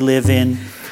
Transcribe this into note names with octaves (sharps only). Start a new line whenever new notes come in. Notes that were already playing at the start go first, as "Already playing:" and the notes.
G2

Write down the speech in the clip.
live in.